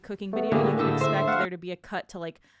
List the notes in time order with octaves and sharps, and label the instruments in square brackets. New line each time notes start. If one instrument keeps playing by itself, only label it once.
[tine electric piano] A3 B3
[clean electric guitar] D2 A2 D3 [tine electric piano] A#3 G4 G#4
[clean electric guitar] A2 A3 [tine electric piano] D3 E6
[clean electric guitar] C5 E5
[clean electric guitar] A3 [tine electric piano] F5 F#5